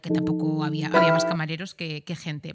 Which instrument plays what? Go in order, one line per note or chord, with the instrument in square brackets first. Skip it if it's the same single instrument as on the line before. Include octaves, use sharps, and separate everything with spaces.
[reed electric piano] F3 D#4 A4
[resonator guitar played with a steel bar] E4 G4 [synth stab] B4 B5 F6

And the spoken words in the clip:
que tampoco había, había más camareros que, que gente.